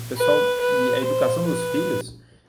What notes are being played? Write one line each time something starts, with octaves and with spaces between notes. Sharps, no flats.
B4
B4
C5
B4